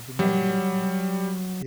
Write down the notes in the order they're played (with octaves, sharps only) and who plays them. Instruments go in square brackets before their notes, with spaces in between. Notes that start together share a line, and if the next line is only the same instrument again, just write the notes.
[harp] F#3 [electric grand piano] G3